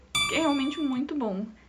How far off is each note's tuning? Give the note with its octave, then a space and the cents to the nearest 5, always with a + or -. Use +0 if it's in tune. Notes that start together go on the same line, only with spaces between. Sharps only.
D6 -15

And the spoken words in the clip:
que é realmente muito bom.